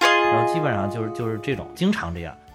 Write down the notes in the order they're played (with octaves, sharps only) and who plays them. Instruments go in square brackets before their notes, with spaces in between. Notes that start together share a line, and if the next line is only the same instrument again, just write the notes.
[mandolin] F4 G#4 C#5 D#5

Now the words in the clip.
然后基本上就是就是这种，经常这样。